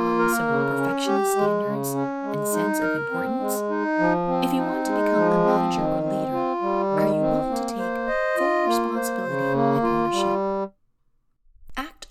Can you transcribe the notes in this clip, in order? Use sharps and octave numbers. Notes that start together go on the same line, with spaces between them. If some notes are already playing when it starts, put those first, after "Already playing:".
Already playing: A#3 F4
A#4
C#3
C#4
G4
G#3
C#3
C#4
G#3
D#4
A#4
C4
G#3
D#4
F3
C4
D#4
G#3
F3
C4
D#3
C4
F4
G3
D#3
C4
A#3
C5
D#5
F4
A#3
C5
C#3
A#3
F4
G3